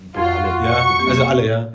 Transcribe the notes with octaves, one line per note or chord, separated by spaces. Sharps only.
F2 F4 F#4
C#5 C#6
A#3 C4 G4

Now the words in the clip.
alle. Ja, gefühlt. also alle, ja.